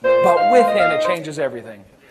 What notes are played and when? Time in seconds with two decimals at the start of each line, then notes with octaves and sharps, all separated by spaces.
0.03 A#2 C5
0.19 A#2
0.34 D#4 F5
0.50 G#3
0.58 C5
0.65 A#2 D#5
0.79 F5
0.82 A#2
0.87 D#5
0.97 D#4
1.03 C5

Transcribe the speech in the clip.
But with Him, it changes everything.